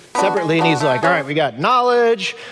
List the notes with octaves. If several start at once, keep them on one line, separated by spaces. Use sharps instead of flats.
B3 D4 F#4
G#3
B3 D4 F#4
A3
C#4 G#4